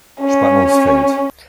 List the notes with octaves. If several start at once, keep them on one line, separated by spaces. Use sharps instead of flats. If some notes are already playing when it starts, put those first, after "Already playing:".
C#4